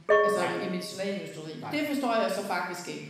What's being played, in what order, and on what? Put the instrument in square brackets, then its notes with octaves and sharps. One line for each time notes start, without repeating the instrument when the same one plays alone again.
[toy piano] G#4 D#5 C#6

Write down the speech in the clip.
Altså Nej. i medicinalindustri. Det forstår jeg så faktisk ikke.